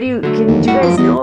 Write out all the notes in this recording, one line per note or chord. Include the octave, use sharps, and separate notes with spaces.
D3 F#3 A3
D#2
A2 G3 F#4
F#2 F3 D7
E2 D#5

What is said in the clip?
do you can do you guys know